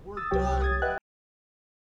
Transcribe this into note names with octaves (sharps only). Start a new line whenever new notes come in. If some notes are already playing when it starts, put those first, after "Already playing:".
D#6 E6 A6
C2 F#3 G4 C#5 G5
D#6 G#6 A6
B4 D#5 E5 F#5 G5 F#6